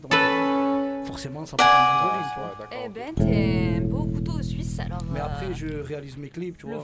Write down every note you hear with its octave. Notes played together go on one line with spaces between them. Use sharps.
C#4 A4 B4
D5 F#5 G#5
E1 A2